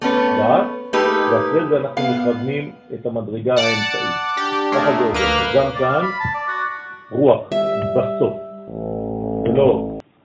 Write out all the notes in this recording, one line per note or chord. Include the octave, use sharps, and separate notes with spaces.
A3 B3 C#4 B4
A3 A#3 D#4 G4 B4
B3 F5
D5 F#5 A5
D4 G4
A3 G#4 A#4
D2 A#3 B4 F6
D5
F5
B5
A5
D5
F#4
G3 E5
A1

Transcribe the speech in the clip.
דעת, ואחרי זה אנחנו מכוונים את המדרגה האמצעית. ככה זה עובד. אז גם כאן רוח בסוף, ולא